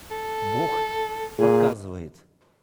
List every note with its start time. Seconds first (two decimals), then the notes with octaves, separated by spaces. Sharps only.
0.11 A4
1.38 A#2 G#4